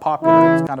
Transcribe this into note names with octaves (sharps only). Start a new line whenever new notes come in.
C#3 E3 E4